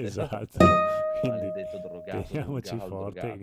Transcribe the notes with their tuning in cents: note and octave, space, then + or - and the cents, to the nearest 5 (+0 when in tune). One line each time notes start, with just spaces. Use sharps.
D#5 +0